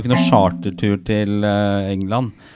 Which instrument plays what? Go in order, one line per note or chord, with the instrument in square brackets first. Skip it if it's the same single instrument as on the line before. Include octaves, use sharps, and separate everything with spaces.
[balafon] F3 B3 C4 E5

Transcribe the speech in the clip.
jo ikke noe chartertur til uh, England